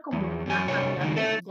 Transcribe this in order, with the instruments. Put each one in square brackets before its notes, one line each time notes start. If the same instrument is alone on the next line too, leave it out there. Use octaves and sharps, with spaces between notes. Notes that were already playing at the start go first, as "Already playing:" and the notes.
[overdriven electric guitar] E2
F#2 G#5
C2 C#5
C#2 D#3
A4 E5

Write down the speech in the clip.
como una variable de